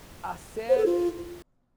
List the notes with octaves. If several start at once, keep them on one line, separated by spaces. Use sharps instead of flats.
C5
A4
F4